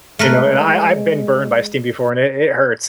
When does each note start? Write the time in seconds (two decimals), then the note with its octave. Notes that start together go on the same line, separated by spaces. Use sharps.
0.19 G#3 A3 A#4 B4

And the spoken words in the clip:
You know, and I, I've been burned by steam before and it, it hurts.